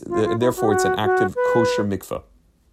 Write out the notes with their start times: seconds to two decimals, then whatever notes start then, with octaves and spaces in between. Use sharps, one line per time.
0.09 F4
0.24 F4
0.40 E4
0.56 F#4
0.65 G4
0.71 F#4
1.04 F#4
1.36 B4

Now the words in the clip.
and therefore, it's an active kosher mikvah.